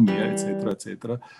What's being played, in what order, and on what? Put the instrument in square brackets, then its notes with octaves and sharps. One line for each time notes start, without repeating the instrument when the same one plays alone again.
[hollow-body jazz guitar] E3 G3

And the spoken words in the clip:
mehr, etc., etc.,